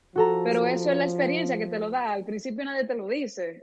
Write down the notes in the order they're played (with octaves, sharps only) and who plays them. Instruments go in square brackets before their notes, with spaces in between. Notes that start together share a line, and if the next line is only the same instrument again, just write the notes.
[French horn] F3 [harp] F#4 A4 A#5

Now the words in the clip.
Pero eso es la experiencia que te lo da. Al principio nadie te lo dice.